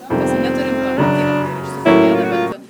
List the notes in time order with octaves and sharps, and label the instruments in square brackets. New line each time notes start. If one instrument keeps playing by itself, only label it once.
[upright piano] F2 C3 D#3 G3 [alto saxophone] C4
[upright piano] F#2 C#3 F#3 [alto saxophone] D4
[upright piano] A2 F#3 A#3 C#4 [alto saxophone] E4
[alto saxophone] F4
F#4
F4